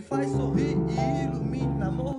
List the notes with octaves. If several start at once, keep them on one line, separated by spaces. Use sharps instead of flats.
C#3 G4
C#2
E3 F#4 A4
E3
C#2 E5 G5
C#3
C#2
C#2
E3